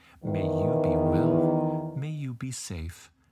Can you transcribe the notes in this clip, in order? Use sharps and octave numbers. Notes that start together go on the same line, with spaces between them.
E2 D#3